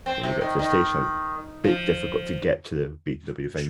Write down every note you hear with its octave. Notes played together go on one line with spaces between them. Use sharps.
C4
C3
D#3
D#3
F3